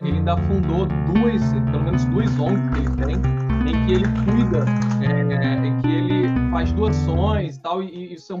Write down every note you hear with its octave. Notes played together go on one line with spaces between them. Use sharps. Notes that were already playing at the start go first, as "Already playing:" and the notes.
Already playing: D3 F3
F2
D2
D2
D2
D2 A3
C3
D2
C3 B3
C3
C3
C2
C2
C3
C2 A3
B3
B2 A3
C2
B2 G#3
B2
G#3
B2
B2 F3
B2
C4
B2
B2 D4
B2 D4
C4
C2 B3
E2
D3
E2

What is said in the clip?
Ele ainda fundou duas, pelo menos duas ONGs que ele tem, em que ele cuida, é, em que ele faz doações e tal, e, e são